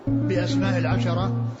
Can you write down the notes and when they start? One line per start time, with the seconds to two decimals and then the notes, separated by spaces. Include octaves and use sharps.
0.07 A#2 C#4
0.22 D4
0.35 A#2 D4
0.50 C#4
0.63 A#2 C4
0.91 A#2
1.20 A#2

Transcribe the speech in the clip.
بأسماء العشرة